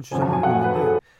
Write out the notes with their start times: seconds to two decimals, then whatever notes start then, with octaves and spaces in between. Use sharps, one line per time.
0.11 G#1 F#2 F3 G#5
0.22 A5
0.33 G#5
0.43 F#5
0.64 B4
0.75 A4
0.83 G#4